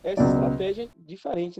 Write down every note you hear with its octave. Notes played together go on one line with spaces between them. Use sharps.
C#2 B2 F#3 D5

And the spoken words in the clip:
essa estratégia diferente,